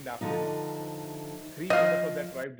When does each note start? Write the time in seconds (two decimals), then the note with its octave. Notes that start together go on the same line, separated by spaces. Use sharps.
0.21 D3 F3 D#4
1.70 F3 D#5 F5